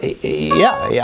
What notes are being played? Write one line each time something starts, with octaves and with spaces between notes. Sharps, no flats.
C#5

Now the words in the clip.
yeah,